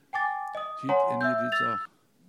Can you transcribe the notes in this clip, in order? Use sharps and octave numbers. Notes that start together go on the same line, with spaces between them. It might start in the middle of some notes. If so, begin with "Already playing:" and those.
G5 G#5 D6 A6
D#5 D#6
C#5 F#5 G#5 A#5 C6
E5 E6 G6
E6 A6 F7